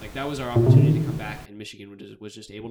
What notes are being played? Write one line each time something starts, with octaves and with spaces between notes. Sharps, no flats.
A#2
C3
D3
D#3